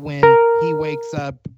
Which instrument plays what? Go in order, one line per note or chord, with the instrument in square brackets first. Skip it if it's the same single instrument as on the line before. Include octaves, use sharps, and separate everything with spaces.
[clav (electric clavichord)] A#4